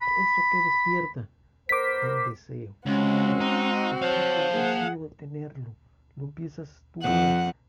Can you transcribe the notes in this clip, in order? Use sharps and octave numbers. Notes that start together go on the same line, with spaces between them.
B5
B3 A#4 C5 D6 B6
C#2 G#3 C4 C#4 F#4
D#4
C5 C#5 F5 A5
A#3 G#4 F#5
F2 F#5